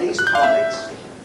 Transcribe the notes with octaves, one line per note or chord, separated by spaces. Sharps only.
F#6
G6
F5
E5